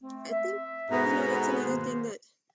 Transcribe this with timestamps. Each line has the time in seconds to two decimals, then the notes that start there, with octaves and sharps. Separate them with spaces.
0.01 A3 C4
0.31 E5
0.90 G#2 B2 B3 A4 A#5
1.61 D#3 A#3 C5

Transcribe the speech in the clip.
I think you know that's another thing that